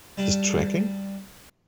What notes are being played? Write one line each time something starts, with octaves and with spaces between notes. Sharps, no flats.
G3 D4